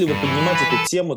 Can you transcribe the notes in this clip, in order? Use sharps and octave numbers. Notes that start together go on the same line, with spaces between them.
G2
E3
B4
A4